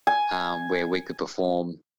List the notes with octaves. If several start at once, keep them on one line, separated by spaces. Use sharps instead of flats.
G#5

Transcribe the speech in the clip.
um, where we could perform